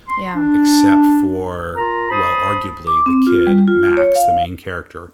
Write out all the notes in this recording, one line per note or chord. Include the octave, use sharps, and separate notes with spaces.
C6
D4
F4 A#4 A#5
C5 A5 B5 D#6
D6
C4
F4
G3
F4
C#5
F5